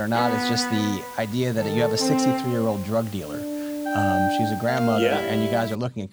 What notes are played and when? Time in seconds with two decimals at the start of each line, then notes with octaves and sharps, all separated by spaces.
0.14 B3
1.57 D#3 A4
2.00 C4
3.25 D4
3.86 G5
4.68 A#3 F5
5.11 G3 E4